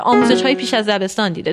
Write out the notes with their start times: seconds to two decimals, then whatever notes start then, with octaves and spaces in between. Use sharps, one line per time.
0.12 G#4
0.21 A#3
0.30 F#3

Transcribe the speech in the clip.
آموزش های پیش از دبستان دیده.